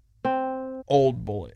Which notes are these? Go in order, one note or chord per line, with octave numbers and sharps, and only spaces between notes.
C4